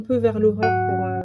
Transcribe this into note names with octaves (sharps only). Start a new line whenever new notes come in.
G#2
F#3
G#2 F#4 F#5
C#4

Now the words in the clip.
peu vers l'horreur pour,